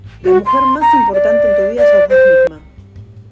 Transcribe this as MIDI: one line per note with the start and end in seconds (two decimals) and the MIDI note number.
0.25 0.38 66
0.46 0.75 84
0.81 1.09 82
1.13 1.67 74
1.78 2.05 74
2.10 2.45 72